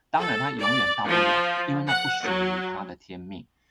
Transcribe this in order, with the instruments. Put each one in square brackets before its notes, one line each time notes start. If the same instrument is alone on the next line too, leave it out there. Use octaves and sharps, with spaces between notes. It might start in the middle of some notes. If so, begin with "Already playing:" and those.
[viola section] A4
D5
F3
F#5
F#3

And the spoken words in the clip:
当然，他永远到不了。因为那不属于他的天命，